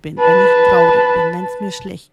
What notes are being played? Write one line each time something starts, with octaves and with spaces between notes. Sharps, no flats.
B4 A5